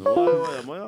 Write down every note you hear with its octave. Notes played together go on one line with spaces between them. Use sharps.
C#5
F4
B4